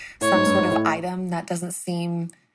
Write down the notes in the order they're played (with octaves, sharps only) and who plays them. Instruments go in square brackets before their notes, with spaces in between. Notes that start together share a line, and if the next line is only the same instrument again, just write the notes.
[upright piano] A2 [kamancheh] C#5
[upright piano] G#2
G2
G#2
A2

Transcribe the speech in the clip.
some sort of item that doesn't seem,